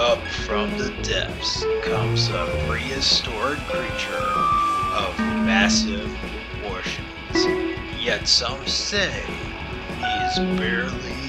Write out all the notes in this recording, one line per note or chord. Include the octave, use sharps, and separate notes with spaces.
G#6
G#3
A1
B5
A4
A#2
C5
D#2
C5
D#6
D6
A3
E4 F#4 B6
F#5 F#6
F#3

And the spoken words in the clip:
Up from the depths comes a prehistoric creature of massive proportions. Yet some say he is barely